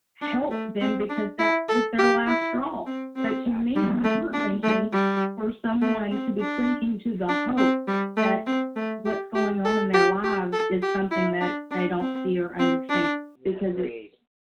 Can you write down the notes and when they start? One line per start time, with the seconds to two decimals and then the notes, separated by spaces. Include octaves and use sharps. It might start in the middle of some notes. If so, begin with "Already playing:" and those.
0.21 D4
0.51 A3
0.80 C4
1.09 D4
1.39 E4
1.69 A4
1.98 G4
2.27 E4
2.86 C4
3.16 C4
3.75 G3
4.04 A3
4.33 D4
4.63 A3
4.93 G3
5.81 A3
6.11 C4
6.41 D4
7.29 D4
7.58 C4
7.88 G3
8.17 A3
8.46 C4
8.76 A3
9.05 G4
9.35 G4
9.65 A4
9.94 G4
10.24 G4
10.53 A4
10.82 G4
11.11 E4
11.41 D4
11.71 D4
12.00 C4
12.59 C4
12.89 D4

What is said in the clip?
help them because that was their last straw. But to me, it's heart wrenching for someone to be clinging to the hope that what's going on in their lives is something that they don't see or understand because it's